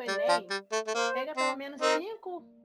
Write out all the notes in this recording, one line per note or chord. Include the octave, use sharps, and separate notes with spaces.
G3 D5
F3
G3
A3
A3
A#3 C5
C4
C4 D#4 A#4